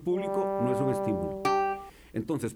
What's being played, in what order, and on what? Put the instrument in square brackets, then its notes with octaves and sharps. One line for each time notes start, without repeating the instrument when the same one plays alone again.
[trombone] G3
[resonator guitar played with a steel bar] G4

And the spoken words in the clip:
público no es un estímulo. Entonces,